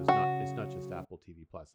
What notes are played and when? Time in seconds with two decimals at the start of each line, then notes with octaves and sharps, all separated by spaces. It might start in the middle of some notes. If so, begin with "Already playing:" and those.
Already playing: C#3 F#3 C#4
0.08 F#4